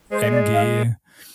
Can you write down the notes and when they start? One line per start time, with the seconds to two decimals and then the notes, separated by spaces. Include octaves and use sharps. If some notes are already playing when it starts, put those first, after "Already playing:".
0.11 G#3 C5
0.22 D#5
0.32 D5
0.53 F5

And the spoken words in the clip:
MG,